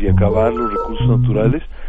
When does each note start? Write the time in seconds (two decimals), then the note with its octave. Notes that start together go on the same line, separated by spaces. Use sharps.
0.08 F#2
0.30 A4
0.57 E6
0.76 A#4
1.00 B2
1.34 C3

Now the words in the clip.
y acabar los recursos naturales,